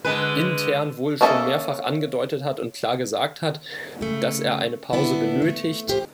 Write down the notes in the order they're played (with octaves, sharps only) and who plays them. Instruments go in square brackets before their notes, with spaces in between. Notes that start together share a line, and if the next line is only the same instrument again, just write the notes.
[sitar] D3 G#3 B4
[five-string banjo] A#3 C#4 A4 D#5 E5
[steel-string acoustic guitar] C#3 A3
D3 B3 E4
A3
F4 G4 C5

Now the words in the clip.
intern wohl schon mehrfach angedeutet hat und klar gesagt hat, dass er eine Pause benötigt,